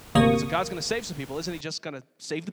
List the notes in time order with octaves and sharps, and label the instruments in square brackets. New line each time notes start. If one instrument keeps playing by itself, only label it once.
[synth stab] G#1 D2 C3 A#3 C#6 D#6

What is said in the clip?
Because if God's going to save some people, isn't he just going to save the